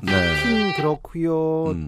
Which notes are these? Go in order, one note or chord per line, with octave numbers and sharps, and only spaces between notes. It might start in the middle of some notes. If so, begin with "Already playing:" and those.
G4 G5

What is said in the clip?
네. 푸틴 네. 그렇고요, 음.